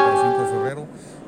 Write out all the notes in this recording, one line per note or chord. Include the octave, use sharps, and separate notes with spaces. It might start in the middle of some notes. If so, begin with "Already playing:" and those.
Already playing: C#4 G4